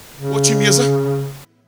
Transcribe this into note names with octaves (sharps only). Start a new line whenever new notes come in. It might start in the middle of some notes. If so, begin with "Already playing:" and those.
C#3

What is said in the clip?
otimiza